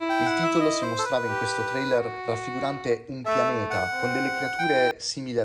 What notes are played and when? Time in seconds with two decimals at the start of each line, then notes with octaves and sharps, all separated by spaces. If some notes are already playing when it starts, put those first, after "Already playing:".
Already playing: E4
0.09 G5
0.26 F#5
0.43 E5
0.60 D#5
0.82 C5
0.98 A4
1.05 B4
1.27 G4
1.93 F#4
3.26 A3 E5
3.70 F#5
3.92 C4
4.58 E4 G5